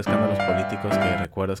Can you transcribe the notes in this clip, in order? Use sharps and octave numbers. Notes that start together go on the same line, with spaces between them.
G2 E3 G3 D5
F5
E5
G2 E3 G3 E5
F5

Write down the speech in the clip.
escándalos políticos que recuerdas